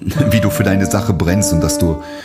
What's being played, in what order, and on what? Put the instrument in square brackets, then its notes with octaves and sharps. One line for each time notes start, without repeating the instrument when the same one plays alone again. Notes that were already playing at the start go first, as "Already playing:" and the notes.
[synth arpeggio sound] D#3 D5
[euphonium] A#3
D4